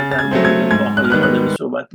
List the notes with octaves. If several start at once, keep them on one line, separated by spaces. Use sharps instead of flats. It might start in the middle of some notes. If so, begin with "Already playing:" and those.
Already playing: C#3 A6
A6
G#6
F#3 A3 C4
G#6
G#2 G#6
F#6
F6
D#3 G3 B3 F#6
F#6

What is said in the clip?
در مورد باهایی ها داری صحبت